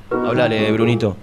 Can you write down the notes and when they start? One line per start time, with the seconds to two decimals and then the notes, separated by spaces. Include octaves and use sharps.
0.11 B3 D#4 F#4 B4
0.35 D#3
0.58 G#3 C#4 F#4
0.80 A#2 G#4